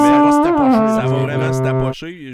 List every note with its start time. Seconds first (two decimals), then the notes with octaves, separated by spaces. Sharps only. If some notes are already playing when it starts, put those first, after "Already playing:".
Already playing: D4
0.46 F4
0.55 D4
0.64 C4
0.74 A3
1.01 C3
1.28 C3